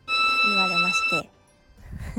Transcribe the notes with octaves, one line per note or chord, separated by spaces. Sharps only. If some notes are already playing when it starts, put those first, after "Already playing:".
E6